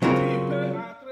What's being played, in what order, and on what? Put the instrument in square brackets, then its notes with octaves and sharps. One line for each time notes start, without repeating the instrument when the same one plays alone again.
[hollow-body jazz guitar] C#3 F#3 C4 F4 A#4